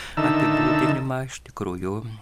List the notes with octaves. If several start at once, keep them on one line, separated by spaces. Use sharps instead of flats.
D3 D#3 D#4 E5 A5 E6